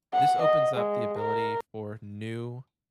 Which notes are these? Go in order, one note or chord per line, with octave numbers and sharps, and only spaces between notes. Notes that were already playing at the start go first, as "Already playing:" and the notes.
F#5
D#5
G#3
A#4